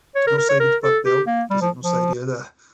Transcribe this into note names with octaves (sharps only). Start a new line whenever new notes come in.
C#5
A#4
A#4
C#5
A#4
A4
G4
A#3
G3
F3
F3